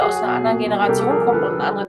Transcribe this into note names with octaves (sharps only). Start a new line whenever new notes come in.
F#3 F#4 G#4
B2
A#2
G3
A#4
C3 G4 A4
G4 A4
F3 G#4 A#4
G#4 A#4
D3 A4 B4
G3